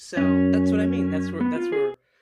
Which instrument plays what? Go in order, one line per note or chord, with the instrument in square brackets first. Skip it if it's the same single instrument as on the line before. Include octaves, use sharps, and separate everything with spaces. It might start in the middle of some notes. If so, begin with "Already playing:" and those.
[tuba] F#2 [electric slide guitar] C#4
[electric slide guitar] B3
F4
G#4